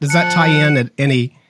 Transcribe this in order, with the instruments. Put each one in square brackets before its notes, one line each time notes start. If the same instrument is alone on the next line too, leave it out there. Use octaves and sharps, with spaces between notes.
[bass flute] F3 [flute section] A5 [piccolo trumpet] F#6 [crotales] C#7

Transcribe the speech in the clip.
Does that tie in at any